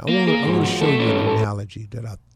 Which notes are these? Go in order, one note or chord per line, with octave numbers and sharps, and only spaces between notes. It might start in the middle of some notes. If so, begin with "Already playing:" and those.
A#3
A#3 G#4
G#2
F#4
F3
A3 A4
C#4
A4
A2
A4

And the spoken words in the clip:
I want I want to show you an analogy that I